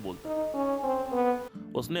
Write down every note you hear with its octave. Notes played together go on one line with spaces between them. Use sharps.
D#4
C#4
C4
B3